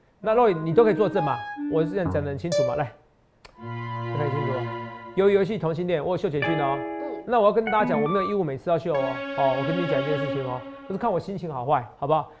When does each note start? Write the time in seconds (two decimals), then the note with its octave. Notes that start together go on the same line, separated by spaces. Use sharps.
0.23 G#3
0.71 D#4
1.16 G#5
1.57 D4
2.06 F#2
2.52 D5
3.60 A#2 F4 B5
6.42 E4 G#4 D5
7.67 F#5
7.80 B3
7.94 A3
8.06 D6
8.94 C#4 C#5